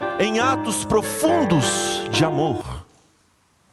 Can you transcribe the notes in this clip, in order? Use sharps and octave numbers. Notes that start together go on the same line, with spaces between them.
D4 F4 G4
G#2 D4
A4 C#5
G2 G3 G#4
F4 G4 A4
D#4 F4 F#4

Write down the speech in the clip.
em atos profundos de amor.